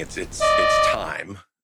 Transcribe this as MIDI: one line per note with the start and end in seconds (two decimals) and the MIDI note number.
0.42 0.90 74
0.42 0.90 75